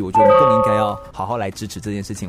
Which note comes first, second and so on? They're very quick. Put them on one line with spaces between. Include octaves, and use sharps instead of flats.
A5 C#5 C5 D#6 C#6